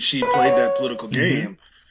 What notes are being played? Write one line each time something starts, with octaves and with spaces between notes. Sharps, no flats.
B4
F#5
C#5